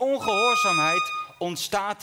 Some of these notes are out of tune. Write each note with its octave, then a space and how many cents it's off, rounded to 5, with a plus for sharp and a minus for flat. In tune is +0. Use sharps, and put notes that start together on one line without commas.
D#6 -15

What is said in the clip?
ongehoorzaamheid ontstaat